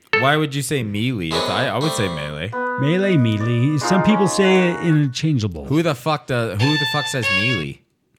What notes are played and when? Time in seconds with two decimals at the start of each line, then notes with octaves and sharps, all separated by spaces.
0.13 A4
1.31 F#2 G#3 B3 C4 D4 C#5
1.81 G3 A3 C4
2.52 B3
3.03 D#5
3.40 D5
3.81 G#3 D#4 F4 D#6
4.09 C#4
4.43 F#4 A#4
6.59 A5
7.22 C#5